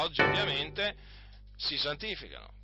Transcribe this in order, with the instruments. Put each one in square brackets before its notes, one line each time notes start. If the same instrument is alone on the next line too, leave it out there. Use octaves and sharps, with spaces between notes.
[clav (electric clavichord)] G1 C#2 D3 F#4 D5